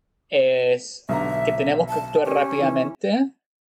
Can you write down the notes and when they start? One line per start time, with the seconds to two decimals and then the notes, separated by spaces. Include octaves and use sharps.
1.09 B1 D3 E5 A#5
1.89 A5
2.24 C#4 G4
2.58 D#3 E3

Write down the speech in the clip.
es que tenemos que actuar rápidamente